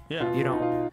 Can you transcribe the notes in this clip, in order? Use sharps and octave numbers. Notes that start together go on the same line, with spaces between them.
B2 F4
B2
D#4
F4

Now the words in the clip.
Yeah. You don't.